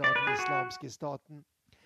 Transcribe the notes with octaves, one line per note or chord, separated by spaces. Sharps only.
D5
B4
G#4
F#4